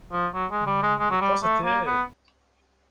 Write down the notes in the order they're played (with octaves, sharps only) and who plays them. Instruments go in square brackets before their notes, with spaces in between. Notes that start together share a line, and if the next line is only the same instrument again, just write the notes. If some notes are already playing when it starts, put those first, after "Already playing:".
[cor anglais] F3
F#3
G#3
G3
G#3
G#3
F#3
G3
A3
A#3
B3